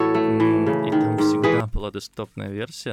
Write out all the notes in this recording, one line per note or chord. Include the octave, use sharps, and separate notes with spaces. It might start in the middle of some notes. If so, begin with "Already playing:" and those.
Already playing: A2 E3 E4 F#4 A4 C#5
A3
E3
C#3
D#3
G#2
E3 G#4 B4